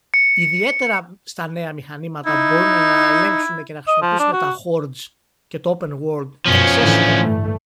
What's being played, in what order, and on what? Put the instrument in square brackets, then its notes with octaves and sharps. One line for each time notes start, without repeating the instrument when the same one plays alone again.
[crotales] C#7
[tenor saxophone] D#4 [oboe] E4
[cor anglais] D#5
F3
D4
F#4
[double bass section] F#2 B2 [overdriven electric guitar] F3 C#4
[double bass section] A2 D3 E3
G2 A3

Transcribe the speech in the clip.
Ιδιαίτερα στα νέα μηχανήματα που μπορούν να ελέγξουν και να χρησιμοποιήσουν τα hordes και το open world εξαίσια πλέον.